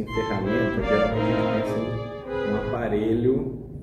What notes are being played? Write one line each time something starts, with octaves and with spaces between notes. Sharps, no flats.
A4 C6
E4 G4 C5
F#3 A#3 D5 F5
A3 C4 D#4 E4 A#4 F5
G#4 D5
C4 G#4 B4